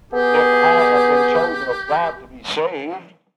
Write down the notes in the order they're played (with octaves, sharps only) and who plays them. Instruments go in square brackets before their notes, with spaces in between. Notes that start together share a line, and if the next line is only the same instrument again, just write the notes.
[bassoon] B3 [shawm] G4 [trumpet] G#4